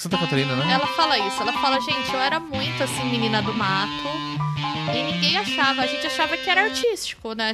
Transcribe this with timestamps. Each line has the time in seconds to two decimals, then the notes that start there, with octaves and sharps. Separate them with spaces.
0.13 C4 G#5 C6
0.37 C4
0.60 D4 B5
0.74 C6
0.84 C4 B5 D6
1.02 G#5 C6
1.20 G5 B5
1.38 G#5 C6
1.45 D4
1.55 C4 B5 D6
1.73 B5 D6
1.90 C4 B5 D6
2.08 G3 G#5 C6
2.26 G5 B5
2.54 G#2
2.62 B2
2.89 D3
2.97 C3 G#5 C6
3.21 G#5 C6
3.39 G2
3.45 G#2 B5 D6
3.54 B2
3.62 C3
3.68 D3
4.40 B5 D6
4.57 D3
4.63 G#5 C6
4.75 D#3
4.87 D3 D5 F5
4.94 D#3
5.11 F3
5.29 G3
5.47 C4
5.64 C4
5.82 C4 D5
6.06 C5
6.20 D5
6.29 C5
6.53 D5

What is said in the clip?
Santa Catarina, né? Ela fala isso. Ela fala, gente, eu era muito, assim, menina do mato. E ninguém achava. A gente achava que era artístico, né?